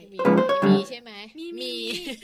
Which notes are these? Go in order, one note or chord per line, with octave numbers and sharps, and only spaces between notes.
C5
G#2 F3 A#3 C#4 B4
C5
C#5
F#2 D3 G3